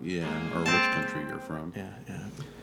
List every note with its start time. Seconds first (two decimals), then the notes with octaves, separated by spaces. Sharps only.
0.21 G#3 A#3
0.66 C4 A5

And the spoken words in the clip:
yeah or which country you're from Yeah, yeah.